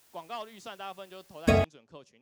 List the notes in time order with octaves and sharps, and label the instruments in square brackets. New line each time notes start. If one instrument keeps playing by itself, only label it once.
[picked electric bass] C#2 F#2 A3 [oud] C#4 D#5 E5